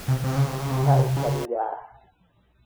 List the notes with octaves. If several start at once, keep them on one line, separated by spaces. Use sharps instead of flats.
C3
C3
C#3
C3
C#3
C3
C#3
C3
C#3